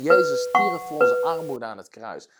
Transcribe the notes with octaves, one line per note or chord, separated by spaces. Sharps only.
B4
F#5 C#6
B4